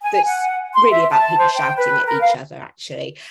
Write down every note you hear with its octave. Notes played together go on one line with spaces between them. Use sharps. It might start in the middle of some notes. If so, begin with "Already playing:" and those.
G#5
F#5
C6
E5
A5
C5
G5
B4
A#4
F5